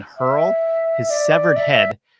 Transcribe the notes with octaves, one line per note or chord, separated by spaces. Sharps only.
E5
D5
E5